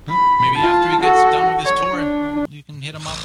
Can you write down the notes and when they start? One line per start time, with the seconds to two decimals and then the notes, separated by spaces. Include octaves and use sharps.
0.11 B5
0.57 F4 A5
1.01 F#4 A4
1.65 C#5
1.94 D4